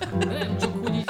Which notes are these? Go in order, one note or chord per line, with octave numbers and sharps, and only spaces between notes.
G2 F3
G2 F3 C4
G3
G3
A2 E3 A3